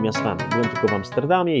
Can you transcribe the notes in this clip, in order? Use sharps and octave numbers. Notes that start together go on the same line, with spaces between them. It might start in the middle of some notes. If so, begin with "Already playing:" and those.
Already playing: C#3 B3
E3 G#3 C#4
B2 D#4
E4
F#3 F#4
E4
B2 F#4
G#3